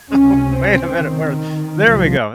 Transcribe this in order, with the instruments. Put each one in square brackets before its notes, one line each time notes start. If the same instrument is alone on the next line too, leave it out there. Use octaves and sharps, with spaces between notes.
[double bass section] C#2 C3 C#4
C4
D#3
C2 A#2 F3